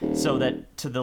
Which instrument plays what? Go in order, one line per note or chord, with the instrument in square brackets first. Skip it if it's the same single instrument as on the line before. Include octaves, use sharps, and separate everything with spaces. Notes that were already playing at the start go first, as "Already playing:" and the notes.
[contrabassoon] D#1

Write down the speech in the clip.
So that to the